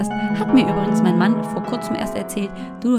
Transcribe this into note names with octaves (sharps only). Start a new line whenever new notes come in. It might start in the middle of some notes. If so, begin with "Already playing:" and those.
Already playing: C#3 G#3
A3 F#5
E3
G#2
E3
A3
E3
G#2
E3
F#2 E5
F#2
C4
F#3
F#3
C4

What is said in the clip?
Das hat mir übrigens mein Mann vor kurzem erst erzählt. Du